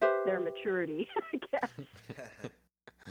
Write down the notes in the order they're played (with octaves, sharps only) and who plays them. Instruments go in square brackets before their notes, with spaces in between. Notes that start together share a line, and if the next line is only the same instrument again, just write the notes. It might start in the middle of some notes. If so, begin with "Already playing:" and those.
[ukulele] G4 B4 C5 E5